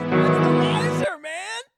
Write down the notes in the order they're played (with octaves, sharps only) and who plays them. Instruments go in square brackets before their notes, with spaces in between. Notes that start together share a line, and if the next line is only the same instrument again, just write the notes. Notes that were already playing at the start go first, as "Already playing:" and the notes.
Already playing: [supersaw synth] G#2 E3 B3 E4
[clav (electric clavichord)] D#3 F#3
[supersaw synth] A#2 G#3 B3